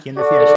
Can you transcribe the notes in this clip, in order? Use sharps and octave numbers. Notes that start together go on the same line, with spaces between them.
F#4 A4 D5